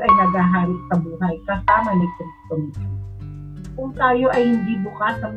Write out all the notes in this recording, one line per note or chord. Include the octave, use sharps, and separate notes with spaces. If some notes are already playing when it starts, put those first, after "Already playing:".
C#6
B5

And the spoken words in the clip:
ay naghahari sa buhay kasama ni Kristo mismo. Kung tayo ay hindi bukas at